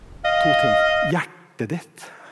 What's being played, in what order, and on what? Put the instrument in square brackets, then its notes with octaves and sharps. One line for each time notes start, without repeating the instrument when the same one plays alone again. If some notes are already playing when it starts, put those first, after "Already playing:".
[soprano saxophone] D#5 [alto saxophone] F5